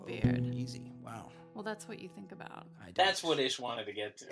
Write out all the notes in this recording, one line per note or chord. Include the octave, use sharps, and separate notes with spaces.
B2 E3 B3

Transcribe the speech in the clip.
Oh, beard. Easy. Wow. Well, that's what you think about. I don't- That's what Ish wanted to get to.